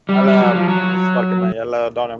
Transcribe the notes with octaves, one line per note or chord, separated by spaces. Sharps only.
G3
G3
F#3
F3
F#3